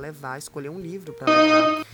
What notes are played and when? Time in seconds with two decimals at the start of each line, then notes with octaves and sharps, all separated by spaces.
1.27 D#4